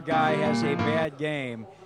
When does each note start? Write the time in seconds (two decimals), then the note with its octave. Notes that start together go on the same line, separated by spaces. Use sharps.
0.10 C3 A#3
0.28 G3
0.45 A#2
0.62 F3
0.79 A2 A#3